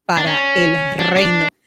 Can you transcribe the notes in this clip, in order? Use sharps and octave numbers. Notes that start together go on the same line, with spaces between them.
D4
C#4
D4
D4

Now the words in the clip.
para el reino.